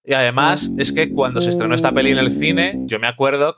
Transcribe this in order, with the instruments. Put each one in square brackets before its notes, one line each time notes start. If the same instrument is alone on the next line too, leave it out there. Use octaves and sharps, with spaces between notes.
[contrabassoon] D3
F#1
C#2
F1
F3
E3
B1
C2
C#2
D2
F#2
C2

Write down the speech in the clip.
Y además es que cuando se estrenó esta peli en el cine, yo me acuerdo